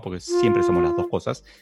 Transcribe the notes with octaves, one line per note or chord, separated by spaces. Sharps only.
F4